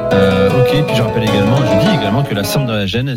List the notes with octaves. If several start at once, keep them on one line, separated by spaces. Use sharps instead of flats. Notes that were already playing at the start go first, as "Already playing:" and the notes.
Already playing: B2 G#3 E4 G#4
B3
B3
B3
F#3
A3
B2
B2 C#4
F#3
D#4
A3 E4
C#3 F#4
C#3
C#3
G#3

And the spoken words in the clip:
Euh, ok, puis je rappelle également, je dis également que la somme de la gêne